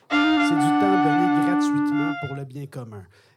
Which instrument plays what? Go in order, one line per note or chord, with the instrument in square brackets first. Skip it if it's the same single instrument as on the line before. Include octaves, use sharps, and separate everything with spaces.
[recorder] D4 [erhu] F5
[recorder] D#4
D4
[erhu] F#5
F5